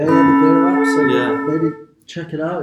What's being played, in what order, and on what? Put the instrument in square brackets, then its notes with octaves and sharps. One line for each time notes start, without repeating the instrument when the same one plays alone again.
[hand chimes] C#4 B5 [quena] A4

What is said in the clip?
Yeah, yeah, the Vero app. So Yeah. maybe check it out.